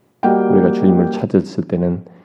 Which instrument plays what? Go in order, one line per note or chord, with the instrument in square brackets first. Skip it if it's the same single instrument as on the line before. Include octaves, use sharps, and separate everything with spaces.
[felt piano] G3 A#3 F#4 D#5 F#5 G5